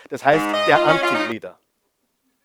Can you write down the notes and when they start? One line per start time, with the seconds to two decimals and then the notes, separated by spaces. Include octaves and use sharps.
0.31 G#2
0.53 D#5
0.75 F4
0.87 C#4
1.03 F4
1.14 D#4